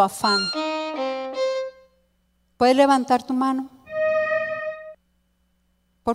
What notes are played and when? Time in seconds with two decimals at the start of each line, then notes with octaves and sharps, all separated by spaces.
0.24 F6
0.55 D#4
0.96 C4
1.35 C5
3.90 D#5